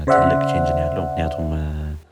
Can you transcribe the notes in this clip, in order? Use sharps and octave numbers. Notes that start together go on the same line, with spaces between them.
C#3 C5 D5 E5 F#5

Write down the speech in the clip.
ትልቅ change ነው ያለው። ምክንያቱም